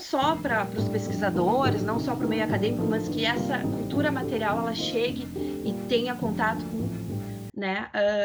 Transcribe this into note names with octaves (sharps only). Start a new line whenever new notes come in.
F1 D#2 D3
A#2 G3 A#3
A2 G3 D4
F2 D3 G3
G1 G2 D#3 A#3 F4
A#1 A2 A3 D#4 G4
D2 C3 D#3
G2 D#3 A#3
A#1 A2 G3 D4
D3 F3 A3 D#4 A#4
G1 G2 D#3
C3 G3 A#3 F4
A1 A2 G3 C4 D#4
A1 A2 F3 C4 G4
D2 D3 A3 D4 G4
F1 F2 D3 F3
D#3 A#3 F4 C5 D#5
F1 F2 D3
D2 D3 A3 C4 G4
A#2 G3 A#3 F4
G2 D3 F3 A#3
F1 F2 D3 G3
D2 D3 F3 A#3
A1 A2 F3 C4
A#1 A2 G3